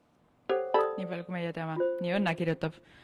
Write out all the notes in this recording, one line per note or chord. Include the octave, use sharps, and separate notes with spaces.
G4 A4 C5 C#5 F#5
G4 A4 D5 B5 D#6
F4 C5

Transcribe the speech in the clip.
nii palju kui meie teame. nii Õnne kirjutab.